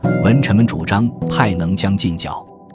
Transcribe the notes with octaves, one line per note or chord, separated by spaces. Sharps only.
B2 E3 F#3 D4 D#4 F5
E3 B3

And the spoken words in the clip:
文臣们主张派能将进剿。